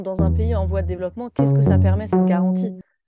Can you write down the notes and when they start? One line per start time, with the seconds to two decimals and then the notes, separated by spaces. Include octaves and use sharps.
0.19 E2
1.39 C#3
1.66 F#2
2.13 F#3